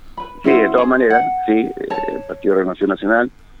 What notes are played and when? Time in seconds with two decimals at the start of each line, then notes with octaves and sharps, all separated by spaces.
0.17 B4 B5
0.44 C#4 E4 F#4 C5
0.78 G#4 C5
1.10 F#5
1.90 C#5 A5